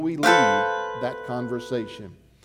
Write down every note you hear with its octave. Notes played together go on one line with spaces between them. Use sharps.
A4 B4 C5 F5